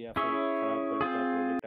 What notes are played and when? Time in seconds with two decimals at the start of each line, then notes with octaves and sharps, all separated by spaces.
0.16 C#4 E4 G#4 C#5 E5
1.01 C4 F4 G#4